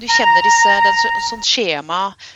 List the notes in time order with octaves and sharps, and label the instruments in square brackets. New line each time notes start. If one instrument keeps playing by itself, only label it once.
[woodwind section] A#5